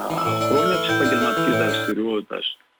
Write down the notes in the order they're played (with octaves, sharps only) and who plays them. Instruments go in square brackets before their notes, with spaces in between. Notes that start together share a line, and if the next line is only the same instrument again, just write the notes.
[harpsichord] E3
[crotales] E6
[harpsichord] A2
[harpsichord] D4 [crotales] E6
[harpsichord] A3 [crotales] E6
[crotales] F6
[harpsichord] E3
[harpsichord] A2 [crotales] G6
[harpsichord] D4
A3
E3
A2
D4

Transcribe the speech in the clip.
χρόνια της επαγγελματικής δραστηριότητας